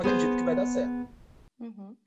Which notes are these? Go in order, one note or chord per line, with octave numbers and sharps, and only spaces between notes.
B3 G#4 C5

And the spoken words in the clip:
acredita que vai dar certo. Uhum.